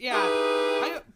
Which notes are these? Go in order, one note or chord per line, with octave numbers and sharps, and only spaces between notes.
D#4 E4 G4 G#4 B4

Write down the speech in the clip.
yeah. I